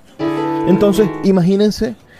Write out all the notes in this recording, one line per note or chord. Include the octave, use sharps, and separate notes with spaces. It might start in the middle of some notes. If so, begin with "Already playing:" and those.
D3 E4 G#4 D5
A4 B4 D5
G#3
D#3 G#3 A3 F#4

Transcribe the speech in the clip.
Entonces, imagínense